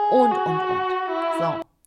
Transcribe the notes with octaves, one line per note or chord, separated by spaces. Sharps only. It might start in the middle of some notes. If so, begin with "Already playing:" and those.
Already playing: G#4
F#4
E4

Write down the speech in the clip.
und, und, und. So,